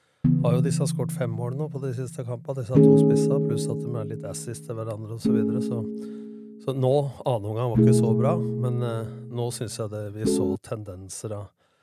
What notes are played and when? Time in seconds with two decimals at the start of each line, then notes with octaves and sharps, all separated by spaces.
0.24 C#3 E3 B3
2.75 D#3 A3 C#4 G#4
5.25 A3 C#4 G#4
7.75 B2 A3 E4 G#4
10.24 G#3 C#4 F#4 A4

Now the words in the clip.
har jo disse skåret fem mål nå på de siste kampene, disse to spissa, pluss at de er litt assis til hverandre osv. Så, videre, så så nå, annen omgang var ikke så bra, men eh, nå syns jeg det vi så tendenser av